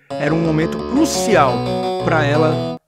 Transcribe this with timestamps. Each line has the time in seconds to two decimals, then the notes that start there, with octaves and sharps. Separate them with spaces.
0.11 C#3
0.27 D2
0.45 D2
0.62 D2
0.79 D2
0.97 C#3
1.14 F#3
1.31 B1
1.48 B3
1.66 F#3
1.83 F#3
2.00 B1
2.17 B1
2.34 B3
2.52 E3